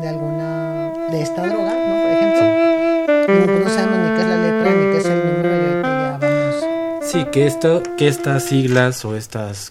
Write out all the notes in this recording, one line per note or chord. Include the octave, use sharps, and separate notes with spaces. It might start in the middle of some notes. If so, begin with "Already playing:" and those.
Already playing: E4
F4
E4
D4
G3
G3
A3
G3
F3
F3
C4
D4
E4
D4
C4
D4
E4
F4
F4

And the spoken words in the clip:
de alguna. de esta droga, ¿no? Por ejemplo. Y pues no sabemos ni qué es la letra ni qué es el número y ahorita ya vamos. Sí, que, esto, que estas siglas o estas